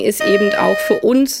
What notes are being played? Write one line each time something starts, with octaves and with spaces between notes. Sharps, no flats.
D#5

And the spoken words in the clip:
ist eben auch für uns